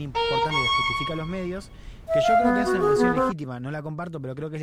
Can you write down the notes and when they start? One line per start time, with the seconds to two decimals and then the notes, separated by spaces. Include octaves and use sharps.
0.15 A#4
0.52 C#6
2.08 E5
2.23 F5
2.43 B3
2.65 F#4
2.80 G#4
2.98 B3
3.16 C4